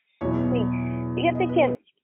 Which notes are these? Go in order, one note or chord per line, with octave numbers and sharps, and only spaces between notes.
E2 B2 F#3 C#5
D#5
B4